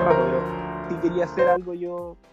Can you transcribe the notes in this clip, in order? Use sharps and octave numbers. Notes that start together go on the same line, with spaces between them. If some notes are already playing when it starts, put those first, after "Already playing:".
Already playing: D2 D3 F3 C5 C#5
A#4
C5